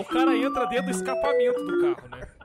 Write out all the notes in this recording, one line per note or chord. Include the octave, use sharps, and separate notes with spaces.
E4
C#4
D6
F#5
F#3
F#4
E5
B4
D4
F4